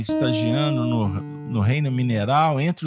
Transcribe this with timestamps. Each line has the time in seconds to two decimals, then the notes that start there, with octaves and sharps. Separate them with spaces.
0.09 D#4
1.04 D3